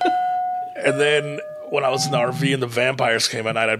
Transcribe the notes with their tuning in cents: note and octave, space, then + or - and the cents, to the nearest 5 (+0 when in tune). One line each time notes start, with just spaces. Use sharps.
F#5 -25
D#5 -40
G5 -30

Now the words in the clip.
and then when I was in the RV and the vampires came at night, I'd